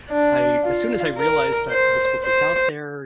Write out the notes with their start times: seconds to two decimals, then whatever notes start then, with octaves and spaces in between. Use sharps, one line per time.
0.11 D4
0.64 F4
1.18 A#4
1.71 C5
2.24 C5